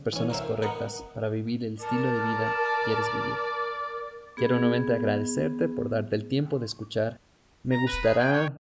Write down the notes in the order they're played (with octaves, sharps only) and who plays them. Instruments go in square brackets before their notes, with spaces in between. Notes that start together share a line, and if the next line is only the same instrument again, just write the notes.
[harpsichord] E3 C#4
A#4 C5 E5 F5
A#4 B4 D#5 F#5 A#5
[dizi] A#4 [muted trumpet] D5 [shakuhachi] A5
[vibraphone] B3 G#4
[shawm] A#5
B4
G#4
G5
C#5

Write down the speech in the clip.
personas correctas para vivir el estilo de vida que quieres vivir. Quiero nuevamente agradecerte por darte el tiempo de escuchar. Me gustará